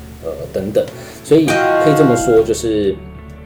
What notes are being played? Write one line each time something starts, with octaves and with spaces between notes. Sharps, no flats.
F3 E4 F#4 D#5 F5 G5